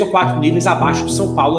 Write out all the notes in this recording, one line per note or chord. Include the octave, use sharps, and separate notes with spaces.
B2
A3
E2
B2